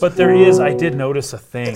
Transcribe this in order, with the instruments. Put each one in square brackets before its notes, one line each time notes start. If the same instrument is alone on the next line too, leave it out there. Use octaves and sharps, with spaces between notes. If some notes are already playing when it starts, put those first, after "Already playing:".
[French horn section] B2 F#3 B3 F#4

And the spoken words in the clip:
But there is. I did notice a thing.